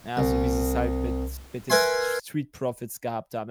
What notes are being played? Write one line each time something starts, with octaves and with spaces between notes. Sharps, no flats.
C2
A#4 B4 E5 G#5 C6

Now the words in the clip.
Ja, so wie sie es halt mit, mit den Street Profits gehabt haben.